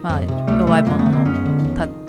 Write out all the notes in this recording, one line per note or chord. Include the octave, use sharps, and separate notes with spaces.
F2
C3
C#2 G3 A3
C3 G3 A3
F2 G#3 A#3
A3 B3
D3
A#3 C4
F#2 B3 C#4
D3
D#2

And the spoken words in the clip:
まあ、弱い者のた